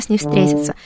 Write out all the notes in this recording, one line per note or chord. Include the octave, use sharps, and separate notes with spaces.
D3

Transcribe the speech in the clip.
с ней встретится.